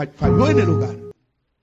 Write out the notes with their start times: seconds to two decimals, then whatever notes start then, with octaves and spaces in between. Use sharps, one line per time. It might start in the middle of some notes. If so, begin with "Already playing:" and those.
0.24 G#2 F3 A#3 D4 G#4
0.51 G#4